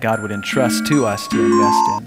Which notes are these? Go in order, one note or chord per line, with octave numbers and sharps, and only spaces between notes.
F6
A3 D#4 F6
C#6
A3 C#4 F4 C#6
C6
A5
A#5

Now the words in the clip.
God would entrust to us to invest in.